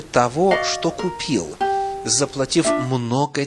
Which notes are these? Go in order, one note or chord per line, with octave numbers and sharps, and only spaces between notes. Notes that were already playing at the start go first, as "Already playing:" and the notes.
F#4 D5 D#5 F5
A#4
G4
D4 F4 E5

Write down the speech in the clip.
того, что купил, заплатив много